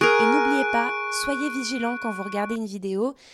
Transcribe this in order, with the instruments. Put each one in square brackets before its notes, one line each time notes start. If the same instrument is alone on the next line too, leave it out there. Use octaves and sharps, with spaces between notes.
[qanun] G#4 A#4 [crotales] C#6 F#6 D7